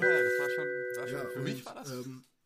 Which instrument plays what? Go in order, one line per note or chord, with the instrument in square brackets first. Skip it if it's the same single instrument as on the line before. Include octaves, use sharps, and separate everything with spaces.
[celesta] F#4 B4 F#6 G6 B6